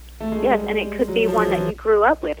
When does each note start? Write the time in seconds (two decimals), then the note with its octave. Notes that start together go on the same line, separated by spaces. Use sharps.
0.20 A3
0.32 G#3
0.51 G3
1.08 F#3
1.28 F3
1.47 E3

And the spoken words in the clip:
yes, and it could be one that you grew up with.